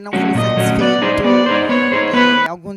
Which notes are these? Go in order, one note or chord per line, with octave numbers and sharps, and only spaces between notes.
F#3 A3 C#4 F#4
A#2 D#5
F#3 A3 C#4 F#4
B3 D5
D#4 G#4 C5
B3 D5
D#4 G#4 C5
B3 C#5
D#4 G#4 C5
B3 B4